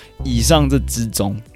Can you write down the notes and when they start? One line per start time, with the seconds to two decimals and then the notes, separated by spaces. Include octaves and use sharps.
0.20 C2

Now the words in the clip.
以上这之中，